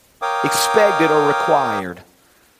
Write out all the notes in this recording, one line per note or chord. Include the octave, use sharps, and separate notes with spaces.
A#4 C#5 F5 G5 D6 D#6